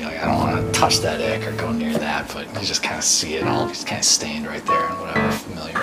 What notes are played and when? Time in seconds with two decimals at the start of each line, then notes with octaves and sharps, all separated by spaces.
0.23 G1 E2 A2
0.49 A4
1.24 A2 D7 E7
3.42 G2 B2 F4
4.68 B4 E5 C#6
5.15 G1 A3 B6